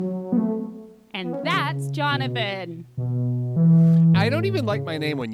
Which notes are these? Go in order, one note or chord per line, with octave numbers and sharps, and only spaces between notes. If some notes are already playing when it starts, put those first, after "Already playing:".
Already playing: F#3
B3
A3
B3
C#4
E3
C#3
B2
B2
E3
A2
C#3